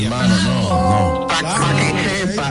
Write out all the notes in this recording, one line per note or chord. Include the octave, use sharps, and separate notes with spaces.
F#3
C#2 C4 C5 F#5 C#6
G2 C#3 G#3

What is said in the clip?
Hermano, no, no. Para Claro, que sepa.